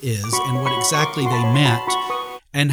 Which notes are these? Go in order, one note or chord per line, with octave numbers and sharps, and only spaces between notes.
D6
F#4 B5 C#6
C#5
B5 C#6
F#4
C#6
A#4 C6 D6
F#4 C6
A5 B5
C#5
C6
F#4 A5 B5
F#4 B5 C#6
B4 C#6 D#6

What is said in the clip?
is and what exactly they meant and